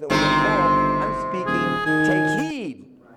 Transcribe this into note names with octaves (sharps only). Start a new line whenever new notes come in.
G1 C3 D#3 C4
D#1 G#4
D#3 G#5